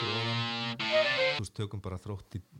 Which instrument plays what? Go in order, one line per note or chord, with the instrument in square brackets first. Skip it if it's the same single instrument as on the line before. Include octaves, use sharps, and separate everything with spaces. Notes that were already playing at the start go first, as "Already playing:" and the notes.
Already playing: [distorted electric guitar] A#2
A2
[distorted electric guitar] A#2 [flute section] D#5
[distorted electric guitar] C3 [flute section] D5
[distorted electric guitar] D3 [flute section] C5